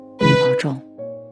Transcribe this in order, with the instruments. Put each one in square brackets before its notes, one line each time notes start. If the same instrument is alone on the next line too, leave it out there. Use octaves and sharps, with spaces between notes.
[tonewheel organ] C#3 E3 G#3 [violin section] B4